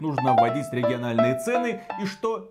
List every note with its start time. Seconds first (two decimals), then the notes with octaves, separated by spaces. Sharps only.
0.18 A5
0.27 G5
0.38 F5
0.48 A3 E5
0.83 E4 D5
1.18 A3 E5
1.54 E4 F5
1.90 G3 A5